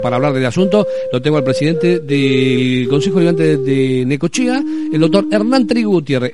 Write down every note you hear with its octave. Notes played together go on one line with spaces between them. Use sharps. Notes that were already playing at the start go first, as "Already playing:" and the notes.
Already playing: C5
C5
C5
A#4
G#4
G4
D#4